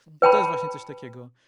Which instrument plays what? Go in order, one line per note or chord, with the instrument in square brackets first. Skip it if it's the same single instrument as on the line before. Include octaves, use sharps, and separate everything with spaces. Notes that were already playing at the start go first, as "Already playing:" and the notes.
[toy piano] B4 G5 A5 B5